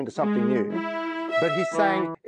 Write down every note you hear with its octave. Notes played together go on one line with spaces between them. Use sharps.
G#3
E4
E5
E3